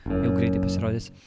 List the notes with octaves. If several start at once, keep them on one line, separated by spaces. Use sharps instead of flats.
F#1 F#2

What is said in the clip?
jau greitai pasirodys.